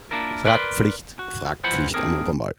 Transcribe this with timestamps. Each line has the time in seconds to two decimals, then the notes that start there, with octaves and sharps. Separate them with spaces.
0.11 A#3 D4 E4 F4 A#4
0.44 A#4 B4 D5 F#5 B5 C6
1.19 F#4
1.64 F2 E3 F4 C5 F#5 B5
1.94 A#3 C4 D4 G#4 A#4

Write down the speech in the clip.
Frackpflicht. Frackpflicht am Opernball.